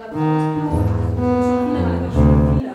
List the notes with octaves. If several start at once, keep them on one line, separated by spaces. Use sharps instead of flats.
D#3
E2 G#2
B3
F2
D2 C3